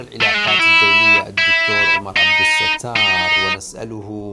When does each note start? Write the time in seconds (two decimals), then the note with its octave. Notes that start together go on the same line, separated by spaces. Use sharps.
0.21 A3
0.34 G#3
0.48 F#3
0.60 E4
1.38 E4
2.17 D#4
2.96 D#4